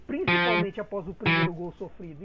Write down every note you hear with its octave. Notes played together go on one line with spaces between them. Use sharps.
F3
E3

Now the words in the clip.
Principalmente após o primeiro gol sofrido.